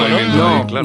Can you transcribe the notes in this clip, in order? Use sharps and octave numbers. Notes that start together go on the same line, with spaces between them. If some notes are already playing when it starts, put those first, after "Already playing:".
Already playing: A3
G#2 G#3